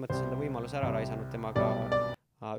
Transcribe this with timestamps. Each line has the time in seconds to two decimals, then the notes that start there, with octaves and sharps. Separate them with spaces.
0.10 C2 C3 G3 C5
0.82 C2 C3 G3
1.55 B1 B2 G3 D5
1.92 D5